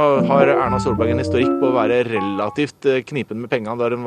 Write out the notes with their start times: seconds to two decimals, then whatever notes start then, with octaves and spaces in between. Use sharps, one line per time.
0.15 F3 A3 B3 D5
0.40 F4 G4 B4 F#5
0.64 C#2 G#2 G3 A5 E6
0.97 F#2 D#4 A#4 D5
1.40 C#4 F4 E6
2.16 G#5 C#6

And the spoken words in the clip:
har Erna Solberg en historikk på å være relativt eh, knipen med pengene da hun